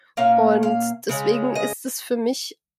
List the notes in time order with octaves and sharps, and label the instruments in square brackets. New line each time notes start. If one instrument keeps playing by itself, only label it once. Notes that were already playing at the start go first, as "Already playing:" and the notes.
[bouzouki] A#2 A#3 C#4 F5
F5
C#3 G#3 C#4
D#5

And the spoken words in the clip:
Und deswegen ist es für mich